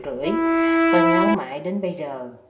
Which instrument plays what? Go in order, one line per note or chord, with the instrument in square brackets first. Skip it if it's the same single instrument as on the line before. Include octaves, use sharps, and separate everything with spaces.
[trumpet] E4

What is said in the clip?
rưỡi. Tôi nhớ mãi đến bây giờ